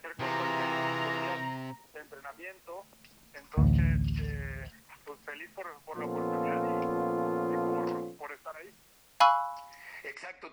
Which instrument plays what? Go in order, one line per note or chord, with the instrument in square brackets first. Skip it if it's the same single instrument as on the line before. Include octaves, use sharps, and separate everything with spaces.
[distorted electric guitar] C3 [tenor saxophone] E3 [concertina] F4 G#4 [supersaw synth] A#5
[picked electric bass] A1 D2
[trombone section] A#2 F3 B3 C#4 F4 A4
[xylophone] F5 G#5 B5 C#6 E6 F#6